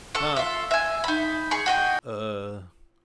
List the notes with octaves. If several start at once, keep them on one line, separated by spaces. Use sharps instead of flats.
A4 C#6
F4 E5
E5 G#5
D#4 B5
G#4 C#6
F#4 D#5 G5